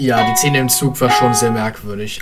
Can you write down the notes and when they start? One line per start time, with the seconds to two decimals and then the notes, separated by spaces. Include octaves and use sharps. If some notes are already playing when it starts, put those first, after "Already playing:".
0.17 F#4 B5
1.08 F#4 G#4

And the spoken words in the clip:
Ja, die Szene im Zug war schon sehr merkwürdig.